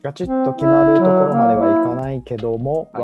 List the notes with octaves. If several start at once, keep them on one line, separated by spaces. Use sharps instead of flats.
C4
E4
F#3
A#3
E4